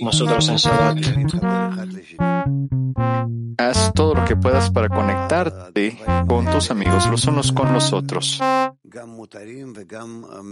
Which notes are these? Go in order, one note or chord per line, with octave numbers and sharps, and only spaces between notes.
D#3
A#3
D#3
D#3 A#3
C#3
D#3
C3
C#3
D#3
F3
F#3 A#3
F3 C#4
C#3
C3
A#2 C4
F#2 A3
F#2
F2 A#3
F2
F#2
F#2 A#3
C4
F2 C4
D#4
F#2 F4
A#2
C3
C3
C#3 D#4
C4